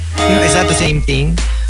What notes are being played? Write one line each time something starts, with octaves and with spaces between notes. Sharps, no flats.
D#4 G#4 D#5 F5 F#5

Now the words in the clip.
You know, is that the same thing?